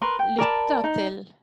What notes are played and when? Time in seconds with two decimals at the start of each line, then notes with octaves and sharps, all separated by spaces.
0.02 A#4 B4 C6
0.19 G5
0.38 A#4 D5 A5 B5
0.84 D#4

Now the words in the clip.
lytter til